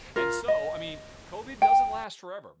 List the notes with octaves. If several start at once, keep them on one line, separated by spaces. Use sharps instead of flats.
F4 A#4
D#5
G5